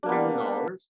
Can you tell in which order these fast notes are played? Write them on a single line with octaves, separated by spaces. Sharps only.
D4 A#3 B3 G3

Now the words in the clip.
million.